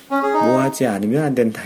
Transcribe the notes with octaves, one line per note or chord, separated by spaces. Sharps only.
C#4
G#4
D#4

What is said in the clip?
뭐 하지 않으면 안 된다.